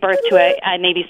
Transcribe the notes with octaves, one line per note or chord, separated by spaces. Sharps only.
C#5
A#4
C#5